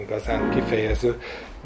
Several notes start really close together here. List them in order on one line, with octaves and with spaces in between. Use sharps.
C#4 A#3 G#3 F3 A2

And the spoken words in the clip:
igazán kifejező,